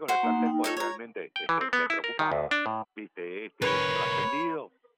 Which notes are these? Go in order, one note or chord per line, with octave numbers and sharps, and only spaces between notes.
F#4 C5
A#3 D#4
D#4 G5
D#4 F4 A4 C#5
C#5 A#5
G5
E3
C4
B3
E4
A#4
D#3
D2
D4
A2
A#3 C#4 B4 C#5 B5